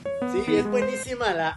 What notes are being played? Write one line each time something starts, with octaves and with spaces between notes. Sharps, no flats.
C#5
B3
B3
G#3
C5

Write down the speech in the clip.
Sí, es buenísima la.